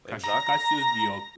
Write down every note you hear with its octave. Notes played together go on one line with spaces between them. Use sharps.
A#5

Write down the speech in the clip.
Ca exact. și Cassius Dio.